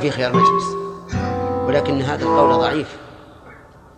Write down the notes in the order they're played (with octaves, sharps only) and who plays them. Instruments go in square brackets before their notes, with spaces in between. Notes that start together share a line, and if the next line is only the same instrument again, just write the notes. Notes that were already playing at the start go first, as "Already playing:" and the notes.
[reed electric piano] F3 [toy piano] G4 C6 C#6
[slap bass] F#2 A2 [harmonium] B3 C4
[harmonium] E3 A3 E4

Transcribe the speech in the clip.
في خيار مجلس ولكن هذا القول ضعيف